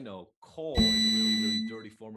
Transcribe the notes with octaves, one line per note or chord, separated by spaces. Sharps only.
A3 B6